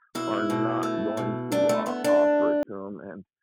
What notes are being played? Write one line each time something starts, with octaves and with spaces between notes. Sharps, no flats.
B2 E4
B2
A3
B2
A3 D4
A3
A3 B3
D4